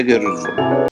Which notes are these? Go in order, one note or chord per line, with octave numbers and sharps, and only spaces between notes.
B3 D#4
D6
G#6
C3 E4 F#4 A4 G#5 F7
D4 E4 G#4 B4 C#5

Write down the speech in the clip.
görürüz onu.